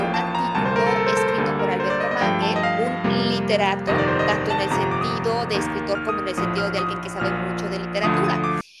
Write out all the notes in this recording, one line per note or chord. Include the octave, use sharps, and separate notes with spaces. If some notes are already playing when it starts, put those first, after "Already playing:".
Already playing: A1 A2 F3 A#3 F5 G5
A5
A#5
D2 C3 G3 A#3 A5
C5
A#4
A4
A4
C5
A4
C5
D2 D3 G3 A#3 A4
A#4
C5
D5
D#5
D#5
G2 F3 A3 G5
A5
D#5
F5
F2 C3 G3 A#3
G1 F2 C3 D#3 D#5
D5
C5
D#5
A5
G1 F2 C3 F3 A#5
D6
D#6
D#2 D#3 A#3
F6
D#6
A#1 A2 F3 D#6
F6
D#6
A#1 A#2 F3 F6
D2 D3 F3 A3 D#6
D#6
D#6
D#6
D6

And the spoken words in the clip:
un artículo escrito por Alberto Mangel, un literato, tanto en el sentido de escritor como en el sentido de alguien que sabe mucho de literatura.